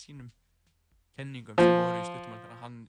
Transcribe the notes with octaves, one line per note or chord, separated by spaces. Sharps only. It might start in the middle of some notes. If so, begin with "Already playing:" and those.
F3